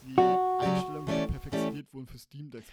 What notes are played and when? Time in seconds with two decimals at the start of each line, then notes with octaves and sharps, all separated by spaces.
0.17 C#3 F#3 C#4 F#4 G4 D5
0.62 C#3 F#3 C#4 G4 D5
1.07 E3 A3 C#4 G4 D5
1.52 E3 A3 C#4 G4 D5